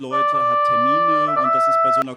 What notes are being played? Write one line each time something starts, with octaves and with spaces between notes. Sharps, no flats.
D5
D5
E5
D5
E5